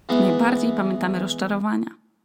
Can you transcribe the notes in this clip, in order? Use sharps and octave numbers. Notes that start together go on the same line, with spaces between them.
E3 G#3 B3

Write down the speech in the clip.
najbardziej pamiętamy rozczarowania